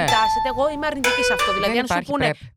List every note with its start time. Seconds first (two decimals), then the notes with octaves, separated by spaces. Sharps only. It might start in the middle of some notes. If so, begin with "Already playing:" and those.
0.08 A5
1.04 B4
1.39 D5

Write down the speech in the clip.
επιτάσσεται, εγώ είμαι αρνητική σε αυτό. Δηλαδή, Δεν αν σου υπάρχει πούνε πρέπει.